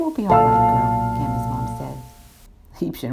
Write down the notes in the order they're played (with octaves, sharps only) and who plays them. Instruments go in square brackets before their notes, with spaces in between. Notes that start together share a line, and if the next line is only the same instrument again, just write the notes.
[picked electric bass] B1 A#2 [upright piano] A4 F5 E6 [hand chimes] A5